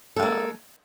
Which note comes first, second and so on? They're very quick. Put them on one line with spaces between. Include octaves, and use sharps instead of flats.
A4 G#3 A#3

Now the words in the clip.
呃，